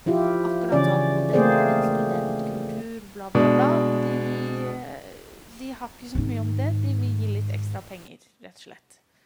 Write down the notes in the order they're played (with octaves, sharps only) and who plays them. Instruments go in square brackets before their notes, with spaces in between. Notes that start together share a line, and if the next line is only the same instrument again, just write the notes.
[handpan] F3 E4 F4 G4
C#3 E3 C#4 D5
A3 A#3 C4 G#4 C5 D5
[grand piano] B2 G#3 D4
[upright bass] G#2 D#3